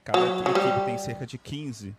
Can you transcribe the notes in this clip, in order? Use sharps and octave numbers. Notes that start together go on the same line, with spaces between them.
F#3
F#3
G3